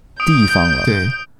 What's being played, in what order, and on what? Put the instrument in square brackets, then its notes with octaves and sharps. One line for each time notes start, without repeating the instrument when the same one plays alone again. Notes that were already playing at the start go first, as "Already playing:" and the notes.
[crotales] D#6 D7 [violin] G6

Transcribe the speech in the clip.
地方了，对。